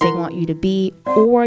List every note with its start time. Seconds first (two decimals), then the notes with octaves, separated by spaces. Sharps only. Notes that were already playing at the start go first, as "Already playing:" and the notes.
0.01 E3 A#4 F#5 C6
1.06 C4 D5 F#5 A5 C6